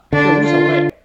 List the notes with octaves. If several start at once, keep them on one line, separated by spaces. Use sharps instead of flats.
D3 D4
F4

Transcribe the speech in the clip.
就无所谓。